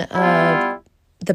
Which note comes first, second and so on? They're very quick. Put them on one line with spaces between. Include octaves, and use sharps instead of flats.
E4 G3 F4 B3